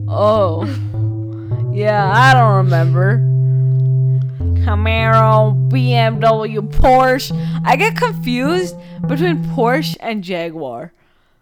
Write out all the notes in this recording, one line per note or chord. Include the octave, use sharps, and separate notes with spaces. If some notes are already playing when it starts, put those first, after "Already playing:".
Already playing: G#2
G#2
A2
B2
D3
C3
F2
C3
D3
E3
F3
E3